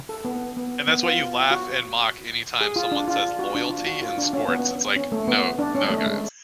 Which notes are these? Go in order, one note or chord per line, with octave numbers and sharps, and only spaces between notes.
A4
B3
B3
B3
F4
F#4
G#4
F4
D4
F4
F#4
D4
F4
F#4
F4
D4
C#4
B3
C#4
A3
B3
D4
C#4
A3
G#3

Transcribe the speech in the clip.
And that's why you laugh and mock anytime someone says loyalty in sports. It's like, no, no, No, guys.